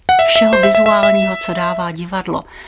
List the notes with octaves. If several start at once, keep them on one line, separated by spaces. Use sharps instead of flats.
F#5
E5
E5
C5
E5
E5
E5
E5